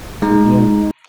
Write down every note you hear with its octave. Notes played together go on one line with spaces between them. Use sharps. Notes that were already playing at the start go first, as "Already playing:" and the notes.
G#3 D#4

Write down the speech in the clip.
Eh bien,